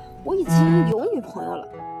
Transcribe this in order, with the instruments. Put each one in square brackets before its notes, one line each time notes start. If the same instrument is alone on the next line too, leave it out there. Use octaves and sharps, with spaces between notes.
[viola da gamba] E3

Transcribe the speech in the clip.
我已经有女朋友了，